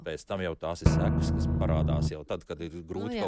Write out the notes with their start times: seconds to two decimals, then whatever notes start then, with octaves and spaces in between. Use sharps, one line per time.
0.86 F1 D#2 D#3 E3